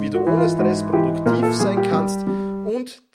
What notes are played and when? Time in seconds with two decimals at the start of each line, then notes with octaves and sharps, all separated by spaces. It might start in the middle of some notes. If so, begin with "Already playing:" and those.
Already playing: G#2
0.14 F#4
0.27 E3
0.37 F4
0.59 G#2 F#4
0.93 E3 G4
1.26 A#2 A#4
1.43 A4
1.60 G3 G#4
1.77 G4
1.93 G3
2.27 G3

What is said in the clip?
wie du ohne Stress produktiv sein kannst und